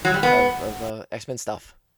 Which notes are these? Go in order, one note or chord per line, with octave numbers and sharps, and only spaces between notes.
F#3
G3
B3